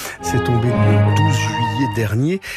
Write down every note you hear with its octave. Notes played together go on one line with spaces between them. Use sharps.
F2 G#4
G#2 C#3 F#3 G#3
D#3 A#5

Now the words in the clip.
C'est tombé le 12 juillet dernier.